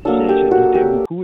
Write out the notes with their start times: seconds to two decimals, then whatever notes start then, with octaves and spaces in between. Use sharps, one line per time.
0.05 F#3 A#3 D4 A4
0.29 G4
0.51 F#4
0.74 G4